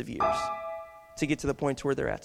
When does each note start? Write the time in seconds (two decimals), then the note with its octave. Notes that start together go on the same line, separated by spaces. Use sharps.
0.20 E5 G#5 D6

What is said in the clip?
of years to get to the point to where they're at